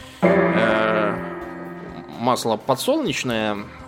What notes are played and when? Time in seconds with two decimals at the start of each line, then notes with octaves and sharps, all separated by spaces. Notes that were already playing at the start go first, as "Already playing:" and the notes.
0.23 F2 E4 G4 C#5 D5 C7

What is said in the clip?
э, масло подсолнечное.